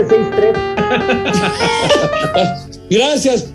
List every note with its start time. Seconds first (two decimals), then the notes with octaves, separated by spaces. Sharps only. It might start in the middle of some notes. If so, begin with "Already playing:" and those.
Already playing: A#2 F3
0.09 G4
0.32 G4
0.54 G4
0.77 G#4
1.00 G4
1.30 G#4
1.60 A#4
1.90 D5
2.02 D5
2.13 D#5
2.34 F5